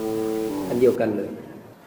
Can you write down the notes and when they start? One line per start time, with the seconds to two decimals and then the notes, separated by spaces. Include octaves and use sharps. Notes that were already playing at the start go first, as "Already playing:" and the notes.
Already playing: A2
0.49 G2
0.62 F#2